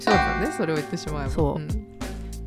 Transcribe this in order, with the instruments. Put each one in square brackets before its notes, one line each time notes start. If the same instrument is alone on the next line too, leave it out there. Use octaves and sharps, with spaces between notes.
[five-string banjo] F#4 G4